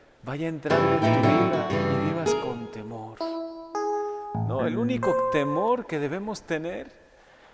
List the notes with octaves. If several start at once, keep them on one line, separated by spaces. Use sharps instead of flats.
G2 C#3 E3 F3 G3 E4
A#2 E3 D#4 E4 G5
D3 F#3 C4 E4 F#4
F#4
G2 C#3 E3
G#4 A#4
E4
G#4
A1
A#2
C5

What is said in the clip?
vaya entrando en tu vida y vivas con temor. No, el único temor que debemos tener